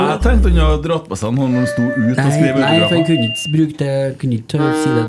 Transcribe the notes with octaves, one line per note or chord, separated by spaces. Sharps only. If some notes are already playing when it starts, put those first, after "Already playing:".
B1
D5
E5
F7
D#3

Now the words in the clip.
Jeg tenkte han hadde dratt på seg når han sto ut og Nei, skrev nei, for han autografer. kunne ikke bruke det Kunne ikke si det